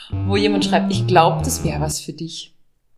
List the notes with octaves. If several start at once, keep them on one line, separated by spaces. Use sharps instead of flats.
G2
D4
G3
A#2
D#3
E2
D2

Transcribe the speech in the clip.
wo jemand schreibt, ich glaube, das wäre was für dich.